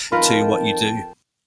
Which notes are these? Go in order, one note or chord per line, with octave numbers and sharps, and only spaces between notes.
F2 D#3 F4 A#4 B4 G5 A5 B5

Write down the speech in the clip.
to what you do.